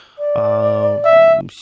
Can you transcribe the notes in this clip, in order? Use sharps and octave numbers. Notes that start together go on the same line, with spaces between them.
D5
E5